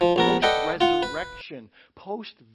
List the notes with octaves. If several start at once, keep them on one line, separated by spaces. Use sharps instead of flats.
F3
A#1 B3 A#4
A4 B4 D5 D#5 F#5 G5
F4 F#5
B4